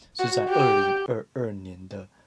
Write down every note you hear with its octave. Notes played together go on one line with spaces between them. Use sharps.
F#4
G4